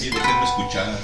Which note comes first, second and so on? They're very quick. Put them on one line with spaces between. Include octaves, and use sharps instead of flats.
C6 A4 F#5 B4 G5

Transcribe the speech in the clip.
Sí, déjenme escuchar.